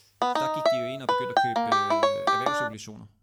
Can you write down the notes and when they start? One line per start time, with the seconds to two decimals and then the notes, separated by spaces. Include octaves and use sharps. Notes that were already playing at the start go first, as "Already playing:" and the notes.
0.22 B3
0.35 D#4
0.66 E5
1.09 B4
1.37 G5
1.56 A#3
1.72 G4
1.90 E4
2.03 C#5
2.27 G4
2.46 D4